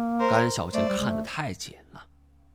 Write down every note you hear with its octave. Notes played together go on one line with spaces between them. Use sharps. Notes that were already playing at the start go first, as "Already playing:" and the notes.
Already playing: A#3
A#4 C5
A3 C5 D5
G3
G#3
A3